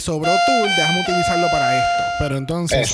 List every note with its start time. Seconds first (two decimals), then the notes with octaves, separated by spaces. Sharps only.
0.24 F5
0.66 G5
1.08 F5